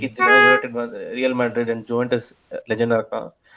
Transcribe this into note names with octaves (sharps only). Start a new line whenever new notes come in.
F#4
G#4